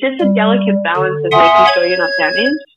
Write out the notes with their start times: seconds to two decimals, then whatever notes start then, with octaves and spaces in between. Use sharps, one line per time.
0.20 G3
0.97 D3
1.32 E5 F#5 G#5 C6 D#6
1.67 C#5 G#6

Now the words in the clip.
just a delicate balance of making sure you're not damaged,